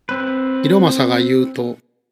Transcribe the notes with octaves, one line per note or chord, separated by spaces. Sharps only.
C4 B4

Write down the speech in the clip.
広政が言うと、